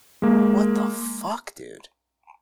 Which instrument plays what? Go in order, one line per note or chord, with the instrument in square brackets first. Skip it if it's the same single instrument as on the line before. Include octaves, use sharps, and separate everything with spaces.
[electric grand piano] G#3 A#3